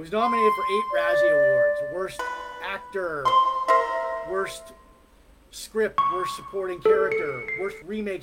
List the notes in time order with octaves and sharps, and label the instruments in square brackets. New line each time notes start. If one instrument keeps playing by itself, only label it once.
[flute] C6
D5
[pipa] B4
C5 C6
A#4 C5 E5
[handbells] C#6
A4
C#7
C7